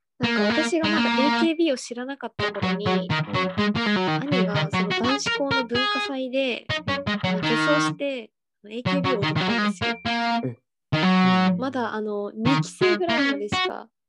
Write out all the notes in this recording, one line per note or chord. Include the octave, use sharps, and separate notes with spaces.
A#3
G#3
A#3
G#3
A#3
G#3
F#3
F#3
D#3
F#3
G#3
A#3
G#3
F#3
D#3
F#3
D#3
F#3
F#4
F#4
G#4
A#4
A#4
G#4
D#4
C#4
G#3
F#3
D#3
F#3
F#3
D#3
D#3
F#3
A#3
G#3
A#3
A#3
D#3
F#3
D#3
G#3
A#3
C#4
F#4